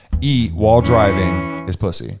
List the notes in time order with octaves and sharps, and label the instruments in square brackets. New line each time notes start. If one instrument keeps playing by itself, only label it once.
[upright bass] E2
[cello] E3 C#4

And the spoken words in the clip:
eat while driving is pussy.